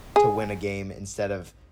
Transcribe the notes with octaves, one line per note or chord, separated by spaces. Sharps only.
G#4